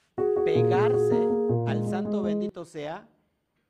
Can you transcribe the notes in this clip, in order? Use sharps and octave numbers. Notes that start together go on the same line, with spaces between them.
F#4 G#4
F#4
A#2
A#2
F#4
A#3
A#3
A#2
G#3
G#3
G#3
G#3